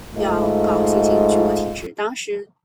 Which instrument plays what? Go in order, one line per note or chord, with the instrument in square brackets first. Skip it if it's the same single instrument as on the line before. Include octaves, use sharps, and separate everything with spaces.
[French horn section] G#2 A3 F4 D#5